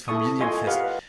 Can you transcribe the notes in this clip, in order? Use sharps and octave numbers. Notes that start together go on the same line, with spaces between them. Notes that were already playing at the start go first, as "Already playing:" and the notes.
E4 A4 A5 C#6 D#6
F4 A4 D#5 G#5 C6 C#6
G4 B4 D#5 F5 F#5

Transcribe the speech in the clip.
Familienfest.